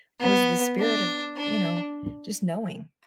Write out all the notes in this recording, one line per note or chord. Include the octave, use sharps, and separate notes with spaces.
B3
D4
D4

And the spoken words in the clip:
was the spirit of you know just knowing